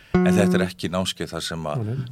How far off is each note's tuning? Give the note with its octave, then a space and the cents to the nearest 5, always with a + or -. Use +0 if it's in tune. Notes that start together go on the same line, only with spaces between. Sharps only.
F#3 -35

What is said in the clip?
en þetta er ekki námskeið þar sem að mm.